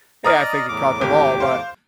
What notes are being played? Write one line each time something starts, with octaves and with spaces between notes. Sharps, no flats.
D5 D#5 A#5 D#6 F6
E2 A2 D6
G#1 G4
C5 F5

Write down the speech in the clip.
yeah, I think he caught the ball, but